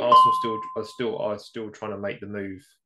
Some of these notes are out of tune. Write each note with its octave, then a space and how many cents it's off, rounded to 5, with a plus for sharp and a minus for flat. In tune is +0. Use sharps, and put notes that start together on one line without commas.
C6 -20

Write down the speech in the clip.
Arsenal still are still are still trying to make the move,